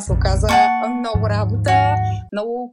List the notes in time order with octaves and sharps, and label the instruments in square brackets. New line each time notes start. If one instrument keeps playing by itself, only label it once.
[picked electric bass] F1 A#1 F2
[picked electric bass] A#3 [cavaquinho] F#5 A5 C#6
[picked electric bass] D#2 G#2 F3
[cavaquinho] F#4